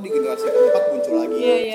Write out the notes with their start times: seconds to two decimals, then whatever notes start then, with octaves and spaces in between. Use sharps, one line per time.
0.09 A4
0.24 A4
0.38 A4
0.47 D5
0.52 B4
0.67 D5
0.97 D5
1.10 E4
1.26 A4
1.40 B4